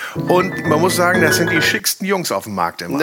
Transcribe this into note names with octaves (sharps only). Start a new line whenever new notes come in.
C#3 E3 B3
A6
B6
A6
A2 G#3 B3 A6
B6
A2 F#3 A3 G#6
G#6
F#6
G#6
F#6
G#6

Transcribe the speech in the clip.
Und man muss sagen, das sind die schicksten Jungs auf dem Markt immer.